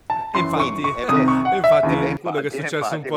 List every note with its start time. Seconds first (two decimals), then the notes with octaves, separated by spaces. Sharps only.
0.10 A5
0.34 F#2 E3 C6
0.60 C#6
0.84 C#6
1.09 C2 C3 D#3 D#6
1.28 C#6
1.45 F#5
1.64 E5
1.83 D#2 C#3 E3